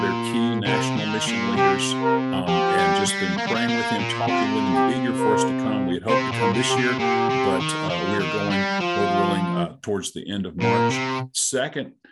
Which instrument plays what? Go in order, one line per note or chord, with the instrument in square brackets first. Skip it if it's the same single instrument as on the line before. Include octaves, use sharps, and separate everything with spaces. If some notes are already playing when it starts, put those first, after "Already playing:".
Already playing: [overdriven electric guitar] A#2
[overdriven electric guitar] C3 [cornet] A#4
[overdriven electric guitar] D#3
A#2
[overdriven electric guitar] C3 [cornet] G4
[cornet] A#4
[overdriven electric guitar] F3 [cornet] G4
[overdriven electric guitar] G3
G3
A#3
G3
A#3
A#3
A#2
[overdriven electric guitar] C3 [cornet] F4
[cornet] G4
A#4
[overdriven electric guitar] C3 [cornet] C5
[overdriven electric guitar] A#2
[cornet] A#4
[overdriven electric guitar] C3
[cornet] G4
[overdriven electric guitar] C3
[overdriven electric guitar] A#2 [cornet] G4
[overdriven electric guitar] C3
D#3
F3
D#3
G3
[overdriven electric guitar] F3 [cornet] F4
[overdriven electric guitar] A#2 [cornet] A#4
[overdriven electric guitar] C3